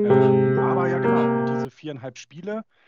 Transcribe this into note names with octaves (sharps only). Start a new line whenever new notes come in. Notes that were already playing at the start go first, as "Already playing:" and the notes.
Already playing: G#3
C3
C3
A#3